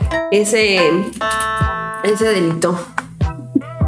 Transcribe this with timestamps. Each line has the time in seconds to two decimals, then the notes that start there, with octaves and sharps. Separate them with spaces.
0.11 E4 A#5
0.77 G3 C5
1.21 A3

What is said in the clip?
ese delito.